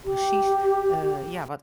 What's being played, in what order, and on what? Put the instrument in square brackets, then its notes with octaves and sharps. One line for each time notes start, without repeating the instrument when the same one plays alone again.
[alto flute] G4